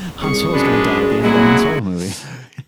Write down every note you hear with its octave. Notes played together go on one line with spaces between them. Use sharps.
C2 G#4 C#6
F#2 G#3 D4 B4
C2 F#3 G#3 A#3 E4 F#4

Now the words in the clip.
Han Solo's going to die at the end of the Han Solo movie.